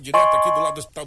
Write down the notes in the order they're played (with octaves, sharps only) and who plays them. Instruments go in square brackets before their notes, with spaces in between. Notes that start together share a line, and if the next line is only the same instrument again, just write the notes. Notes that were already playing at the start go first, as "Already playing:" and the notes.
[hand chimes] D#5 G#5 C6 C#6